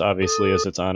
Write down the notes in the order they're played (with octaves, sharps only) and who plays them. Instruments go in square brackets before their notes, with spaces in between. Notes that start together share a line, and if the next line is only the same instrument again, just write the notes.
[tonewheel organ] A4 D#6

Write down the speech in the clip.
obviously, is it's on